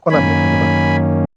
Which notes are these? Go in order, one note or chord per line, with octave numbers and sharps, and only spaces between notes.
F#2 D#3 A#3 C#4 G#5 B5